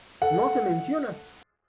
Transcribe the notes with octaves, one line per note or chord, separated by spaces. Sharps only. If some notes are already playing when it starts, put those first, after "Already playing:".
A4 F#5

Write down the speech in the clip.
no se menciona.